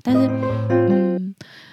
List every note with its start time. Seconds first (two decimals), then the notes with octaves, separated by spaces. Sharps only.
0.09 A2
0.15 D#5
0.28 C4
0.43 C5
0.49 A2
0.70 C4 F4
0.90 C4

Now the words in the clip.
但是，嗯，